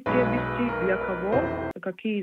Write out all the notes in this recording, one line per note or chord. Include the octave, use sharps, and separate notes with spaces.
B1 B2 G#3 B4
B4
A#4
B4
F1 F2 C3 E3 C5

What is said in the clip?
приобрести, для кого, какие